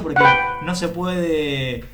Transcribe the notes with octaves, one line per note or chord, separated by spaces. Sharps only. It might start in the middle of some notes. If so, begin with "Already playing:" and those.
B4 F#5 G5